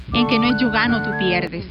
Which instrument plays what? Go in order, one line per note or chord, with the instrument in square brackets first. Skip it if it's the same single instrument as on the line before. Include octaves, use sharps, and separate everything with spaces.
[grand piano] D3 A3 D4 A4 [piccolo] D6
[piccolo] C#6
D6
F#6
[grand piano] D3 A3 D4 A4 [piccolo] F#6
[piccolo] G#6